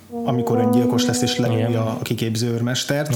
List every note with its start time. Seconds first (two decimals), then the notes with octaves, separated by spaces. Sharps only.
0.12 A#3
0.53 B3
0.93 B3
1.34 B3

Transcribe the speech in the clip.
amikor öngyilkos lesz és lelövi a kiképző őrmestert.